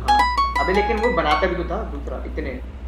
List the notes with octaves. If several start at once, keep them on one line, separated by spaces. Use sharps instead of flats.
G#5
B5
C#6
B5
G#5
G#5
B5
C#6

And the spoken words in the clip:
हाँ। अबे लेकिन वो बनाता भी तो था दूसरा इतने।